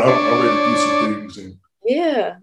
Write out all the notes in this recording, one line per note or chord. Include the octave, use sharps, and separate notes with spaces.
D4 C#5 D5